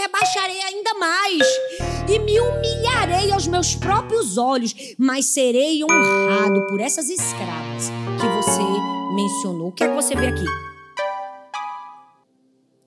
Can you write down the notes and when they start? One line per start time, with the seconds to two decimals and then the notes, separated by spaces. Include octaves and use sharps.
0.22 F#5
1.40 C5
1.80 D#1 E3 C#4 F4
2.36 G3
2.94 A#3 C#4
3.82 B2
5.89 G3 B5 D#6 F#6 D7
7.19 A#2 A#4
8.07 G4
8.20 F4 A#4 B5
8.47 F#3 A3 C#4
9.81 B3 A#4 C#5 G#5 A#5
10.14 E2 D3 G4 G#6
10.45 C#6 G6 C#7
10.97 D5 G5 B5
11.54 G#5 B5 D6 D#6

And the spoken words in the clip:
rebaixarei ainda mais, e me humilharei aos meus próprios olhos, mas serei honrado por essas escravas que você mencionou. O que é que você vê aqui? O